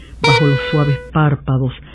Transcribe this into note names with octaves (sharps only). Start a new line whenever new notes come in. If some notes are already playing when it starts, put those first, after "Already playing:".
A#4 B4